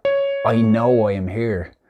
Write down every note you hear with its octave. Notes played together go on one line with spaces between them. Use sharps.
C#5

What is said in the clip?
I know I am here